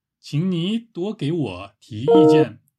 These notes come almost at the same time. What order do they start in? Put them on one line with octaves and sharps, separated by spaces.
A#4 F5 D#4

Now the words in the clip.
请你多给我提意见，